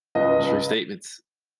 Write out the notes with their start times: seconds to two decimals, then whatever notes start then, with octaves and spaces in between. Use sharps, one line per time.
0.15 C#2 B4 D#5
0.39 C#2